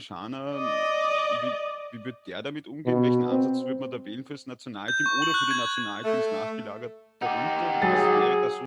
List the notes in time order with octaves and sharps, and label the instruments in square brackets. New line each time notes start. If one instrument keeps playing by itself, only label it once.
[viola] D5 D#5
[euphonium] B2
C4
[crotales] G6
C#6
F#7
F#6
G#6
[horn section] A3
[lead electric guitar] D#4 G4 [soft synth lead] F#5
[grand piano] F#3 A6 [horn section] G#4